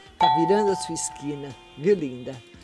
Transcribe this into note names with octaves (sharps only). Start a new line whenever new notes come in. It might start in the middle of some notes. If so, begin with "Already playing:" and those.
F#5 A5